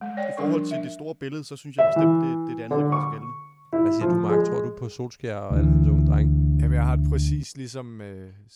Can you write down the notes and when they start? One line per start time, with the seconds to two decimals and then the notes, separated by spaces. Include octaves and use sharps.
0.01 G#3
0.17 C#5 D5 G5
0.37 F3 G3 D4 A#4 C#6
0.71 E5
1.78 E5
1.96 E3
2.71 D3
2.92 C#6
3.73 E4
4.01 F3
4.30 G#3
5.51 D2 E3